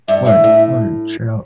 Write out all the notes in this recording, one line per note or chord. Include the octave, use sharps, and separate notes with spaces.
G2 E5
A2 E5
A2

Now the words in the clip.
Word, word, up.